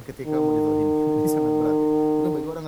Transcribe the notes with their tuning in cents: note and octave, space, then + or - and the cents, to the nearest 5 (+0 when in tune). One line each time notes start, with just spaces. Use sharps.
D#3 -30